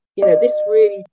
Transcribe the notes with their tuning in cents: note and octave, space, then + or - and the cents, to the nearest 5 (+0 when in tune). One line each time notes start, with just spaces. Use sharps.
D#5 -40